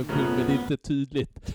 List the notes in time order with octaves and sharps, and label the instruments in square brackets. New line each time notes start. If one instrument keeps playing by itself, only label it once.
[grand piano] F#2 C#3 F3 A3 C#4 [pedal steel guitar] B3
[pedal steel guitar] B3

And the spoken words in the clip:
en pund, men det är inte tydligt.